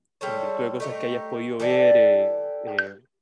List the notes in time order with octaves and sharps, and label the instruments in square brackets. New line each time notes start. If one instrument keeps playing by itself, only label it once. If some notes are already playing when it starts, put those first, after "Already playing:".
[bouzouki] G3 G#3 A4 C#5
A3 D#4 G4
E3 G4 A4 D5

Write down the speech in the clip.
en virtud de cosas que hayas podido ver eh, eh,